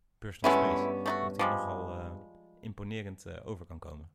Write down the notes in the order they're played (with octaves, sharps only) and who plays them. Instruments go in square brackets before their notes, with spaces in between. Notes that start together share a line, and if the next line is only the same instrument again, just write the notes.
[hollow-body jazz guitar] G2 B3 C#4 [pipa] G#3 A3 E4
[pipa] A3 D#4 F#4
F3 G3 G#3